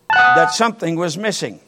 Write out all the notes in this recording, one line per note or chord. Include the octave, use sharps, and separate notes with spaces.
F#5 A5 D#6 F#6